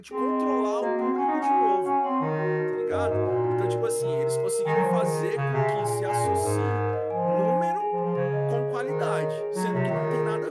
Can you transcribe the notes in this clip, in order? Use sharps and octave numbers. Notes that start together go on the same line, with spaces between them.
C4 G#4
D#5
G#4
D#5
A#3 F#4
C4 F#5
C#4 F#5
D#4
C#4 C#5
F#4
C#5
C#4 F#5
C4 C#5
D#3 D#4
F#4
D#4
A#4
F#2 D#5
G#2 F#4
A#2 F#4
D#4
A#4
A#4
C3 A#4
A#4
A#4
A#4
D#3 G#5
F#3
F3 F4
D#3 G#4
G#4
C#3 G#4
C3 G#5
A#2 G#4
G#4
A#2 G#5
F#2 G#4
G#2 A#4
D#4
A#4
D#5
F3 G#5
D#4
G#5
G#5
G#4
F3
G#4
F3
C#3 G#4
D#5
G#4
C5
D#3 G#4
D#5
C#5
G#4
F#3 F4
C3 C#5
D#3 F4
G#4
F4